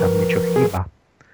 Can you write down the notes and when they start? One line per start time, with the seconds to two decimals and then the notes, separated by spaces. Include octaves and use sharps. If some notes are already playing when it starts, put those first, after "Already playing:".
Already playing: F3 A#4 B4
0.56 G#4